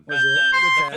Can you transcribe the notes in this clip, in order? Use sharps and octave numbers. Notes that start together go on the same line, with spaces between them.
G6
C6